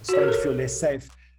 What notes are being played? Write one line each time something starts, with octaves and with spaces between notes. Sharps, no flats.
F#4 G4 A4 A#4 C#5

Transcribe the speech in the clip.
starting to feel less safe,